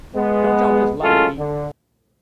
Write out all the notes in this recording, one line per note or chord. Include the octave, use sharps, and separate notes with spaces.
G#3 B3
F#2 A2 G#3 C#4 F4 A4
D3